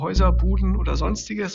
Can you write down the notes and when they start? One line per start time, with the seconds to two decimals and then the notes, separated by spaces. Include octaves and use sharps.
0.16 A#1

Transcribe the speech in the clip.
Häuser, Buden oder sonstiges,